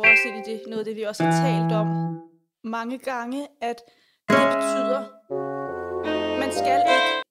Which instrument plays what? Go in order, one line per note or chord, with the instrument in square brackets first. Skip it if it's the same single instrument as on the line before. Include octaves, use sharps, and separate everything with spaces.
[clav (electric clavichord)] G4 C5
[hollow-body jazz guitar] E3
[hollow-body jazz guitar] G#3 C#4 [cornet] E5
[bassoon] C#3 [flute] F#4
[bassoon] F2
[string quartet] A3 D#4
[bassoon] G2 [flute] F5
[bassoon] D3 [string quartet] E4 C5